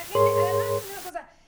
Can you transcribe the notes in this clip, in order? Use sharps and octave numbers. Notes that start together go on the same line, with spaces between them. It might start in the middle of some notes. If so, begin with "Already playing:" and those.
G#2 G#4 A#4 C#5 C6